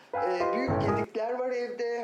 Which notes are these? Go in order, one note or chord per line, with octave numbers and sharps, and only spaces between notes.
B4 F5 G5 G#5 E6
F4 G4 B4 D#5 F5 C6
G1 A2 C#3 C#4 A4 G5
A2 G#3 A#4 G#5 D#6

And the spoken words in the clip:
E, büyük gedikler var evde.